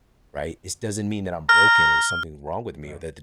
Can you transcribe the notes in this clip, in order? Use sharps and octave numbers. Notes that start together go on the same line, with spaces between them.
A#5 F6